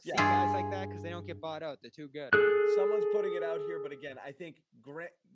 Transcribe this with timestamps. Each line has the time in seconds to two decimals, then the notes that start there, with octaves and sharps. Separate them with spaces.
0.17 G2 E4 F4 G#4
2.33 G#4 A4 F#6